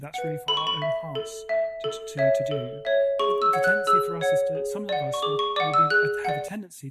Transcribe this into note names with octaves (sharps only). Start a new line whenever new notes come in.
B4 F#5
A4 B5
C#6
B5
E5
A4
E5
A4
C#5 E5
A4
C#5 E5
G#4 C#6
E6
C#5 F#5
F#6
G#4 E6
C#5 F#5
G#4
D5 F#5
C#6
G#4 D6
C#6
D5 F#5 D6
E6
G#4 F#6
D5 F#5